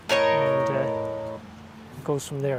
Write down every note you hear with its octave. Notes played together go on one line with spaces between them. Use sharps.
A2 A#4 C#5 D#5